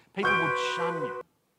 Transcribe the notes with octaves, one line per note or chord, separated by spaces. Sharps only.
F#4 B4 C5 D#5 C#6 G6 D7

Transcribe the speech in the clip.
People would shun you.